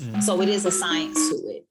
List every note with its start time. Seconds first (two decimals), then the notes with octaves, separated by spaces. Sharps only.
0.14 G#3
0.40 G#3
0.66 F#4
0.91 D#4
1.16 D#4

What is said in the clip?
Mm-hmm. So it is a science to it.